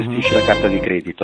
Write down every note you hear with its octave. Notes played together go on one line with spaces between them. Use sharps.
G1 F2 E3 C5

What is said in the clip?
gestisce la carta di credito.